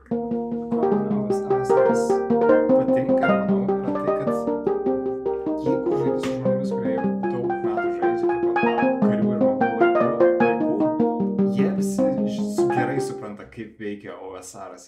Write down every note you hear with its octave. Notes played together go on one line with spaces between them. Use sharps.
A#3
A#3
A#3
A#3
G4
G#3 G#4
G#3
G4
G4
G4 A#4
C5
A#3 A#4
G4
A#3
A#4
D#4 C5
C4
C4
C4
F5
G3 D#5
G3
G4
D4
D5
G4 D#5
A#3 D5
D4 A#4
G4 G#4
C4 G4
G4
G4 A#4
D#4
C4 A#4
F4
G#4
A#4
C4 G#4
C4
G3 C5
G3
A#4
C4
G#5
G3
F4 G#5
F4
G5
F4
F5
F4
F4 G5
F4
G#5
F4
G#5
A#3 A#5
C4 G#5
G#3
G#3
C4
A#3 G5
F4 F5
D#5
A#3 D5
F4 C5
A#3 G#5
D#4
D#4
A#3
G3
G3
G3
G3
C4
G#3
G#3
F4
G#5
D4 G5
G4